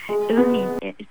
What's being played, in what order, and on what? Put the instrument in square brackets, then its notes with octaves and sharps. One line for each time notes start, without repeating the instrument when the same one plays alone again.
[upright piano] G#3
B3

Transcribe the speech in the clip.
Örneğin e,